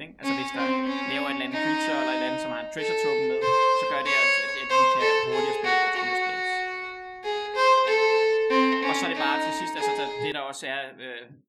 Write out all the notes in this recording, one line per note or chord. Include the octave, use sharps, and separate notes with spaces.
C#4
C4
C#4
D#4
A4
C5
C#5
C5
A4
G#4
F#4
F#4
G#4
C5
A4
C4
C#4
D#4
G#4